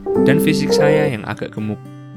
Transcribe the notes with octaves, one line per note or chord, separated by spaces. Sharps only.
G4
C2 C3 G3 A4
A#4
C5
A#4